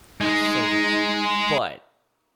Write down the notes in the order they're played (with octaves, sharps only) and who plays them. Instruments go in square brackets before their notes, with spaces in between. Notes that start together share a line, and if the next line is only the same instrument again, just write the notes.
[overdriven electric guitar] G#3 [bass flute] D#4